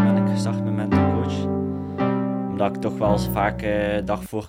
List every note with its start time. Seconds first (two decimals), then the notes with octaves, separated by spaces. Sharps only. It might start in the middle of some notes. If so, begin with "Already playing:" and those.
Already playing: A2 G3 D4
0.91 F#2 D3 G3 C4 G4
1.98 B2 G3 C4 G4
3.05 C2 B2 F#3